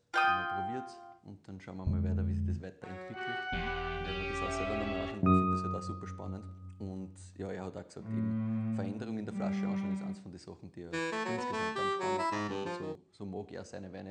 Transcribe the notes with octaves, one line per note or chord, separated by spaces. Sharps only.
F4 G5 D#6
F2 D3 G#3
F#3
F#4 G4 F#5
E1 E2 G4
C#4
E5
F#2 D#6
A2
G3
E3
A3
F#3
B3
A3
G4
F#3
E4
G#2
G2
F3
D#3